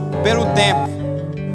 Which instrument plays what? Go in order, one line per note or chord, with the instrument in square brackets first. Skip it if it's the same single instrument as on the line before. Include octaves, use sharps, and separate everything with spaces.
[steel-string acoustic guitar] F2 [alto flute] G#5
[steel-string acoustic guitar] C#3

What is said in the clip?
pelo tempo.